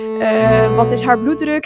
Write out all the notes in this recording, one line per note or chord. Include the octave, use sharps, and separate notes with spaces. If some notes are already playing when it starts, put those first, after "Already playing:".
Already playing: A3
B1 B2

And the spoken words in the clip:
Eh, wat is haar bloeddruk?